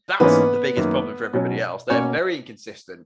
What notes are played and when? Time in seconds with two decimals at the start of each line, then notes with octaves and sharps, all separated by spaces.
0.20 G#2 E3 A#3 B3 C#4 B4
0.77 F#2 D#3 A#3
1.33 B2 F#3 C#4
1.90 B2 A#3 C#4 C#5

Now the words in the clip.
That's the biggest problem for everybody else. They're very inconsistent.